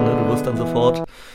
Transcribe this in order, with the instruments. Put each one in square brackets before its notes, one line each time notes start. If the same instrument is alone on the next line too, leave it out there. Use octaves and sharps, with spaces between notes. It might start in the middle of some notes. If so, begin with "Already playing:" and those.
Already playing: [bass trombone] D3 [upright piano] G#3 B3
[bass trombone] E3